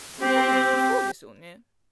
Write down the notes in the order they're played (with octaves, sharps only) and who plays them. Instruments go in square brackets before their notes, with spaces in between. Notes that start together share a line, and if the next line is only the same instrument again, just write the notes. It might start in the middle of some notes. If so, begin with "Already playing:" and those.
[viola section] C4 [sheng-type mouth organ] G4